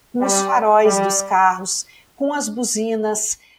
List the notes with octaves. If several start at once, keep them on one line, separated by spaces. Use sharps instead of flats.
G3
G3